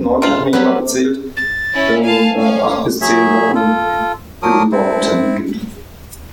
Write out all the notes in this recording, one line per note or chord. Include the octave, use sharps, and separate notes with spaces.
C3 F4
F#3 G3 B3 B4
A6
C#4 E4
F5 G#5 A5
C#4 F5
F#3 G#4 E5
F4 A4
F#3 D4 A#4 D#6
C4 E4